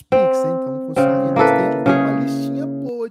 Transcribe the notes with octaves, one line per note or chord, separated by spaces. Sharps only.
C4
C#3 C4
A#3 E4 A4 B4
C#3 C#4 G#4